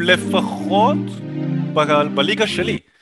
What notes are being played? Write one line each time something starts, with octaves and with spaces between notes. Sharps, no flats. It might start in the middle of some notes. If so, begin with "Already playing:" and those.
Already playing: G#2 G3 A#3
D4
A#2 G3 D4 D#4
D3 F3 C4 D#4
D4
C3 G3 D4 D#4
F2 D3 G#3 C4 F4